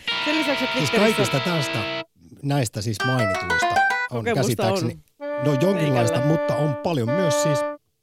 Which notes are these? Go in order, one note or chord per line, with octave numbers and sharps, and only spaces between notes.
E4 A#4
G4
E5
F#4
B4
F4
G5
B4
D4
D4